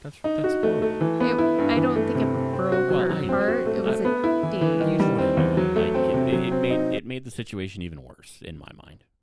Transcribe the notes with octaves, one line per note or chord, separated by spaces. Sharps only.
D#4
F#4
A3
A3
E3
B3
E4
G2
E3
A3
C3
C3
C4
F#4
F#3
F#3
C4
F#4
A3
A3
B3
E4
E3
E3
D#3
G3
C4
E2
F#3
A3
C4
C3
F#3
C4
D#4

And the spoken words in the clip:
That's that's horrible. It. I don't think it broke Well, her I know. heart. It was I- a date. You know what I mean? Like it, it, made it made the situation even worse in my mind.